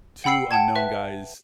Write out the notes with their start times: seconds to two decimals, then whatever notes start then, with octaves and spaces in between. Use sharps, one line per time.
0.24 F#5 G5 B5 E6 C7
0.51 F#5 G5 A5 G#6
0.75 B4 E5